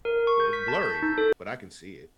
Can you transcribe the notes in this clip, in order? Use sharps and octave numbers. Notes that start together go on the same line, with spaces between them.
A#4
C#6
G6
B6
A5
G6
D#4
A4